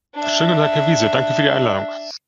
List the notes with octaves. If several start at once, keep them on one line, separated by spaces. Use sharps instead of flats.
D4 E5